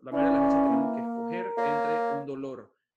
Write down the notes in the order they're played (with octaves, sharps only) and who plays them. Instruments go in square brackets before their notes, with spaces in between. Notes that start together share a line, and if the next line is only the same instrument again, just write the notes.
[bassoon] E3 [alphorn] C#4 [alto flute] D5
[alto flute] A#3
[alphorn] A#4
[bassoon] A#3 [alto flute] C#5